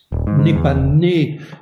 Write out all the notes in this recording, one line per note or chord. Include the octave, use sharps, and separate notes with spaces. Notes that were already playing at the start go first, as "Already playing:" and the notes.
D#1
G#2
G#2
E2
E1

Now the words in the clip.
n'est pas né,